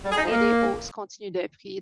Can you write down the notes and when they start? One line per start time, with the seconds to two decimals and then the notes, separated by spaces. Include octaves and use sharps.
0.04 G3
0.10 G#4
0.17 D#4
0.24 F3
0.30 A#3